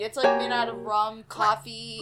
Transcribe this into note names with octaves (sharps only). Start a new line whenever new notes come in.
A#3 F#4 G4 C#5 G#5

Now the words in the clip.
It's like made out of rum, coffee.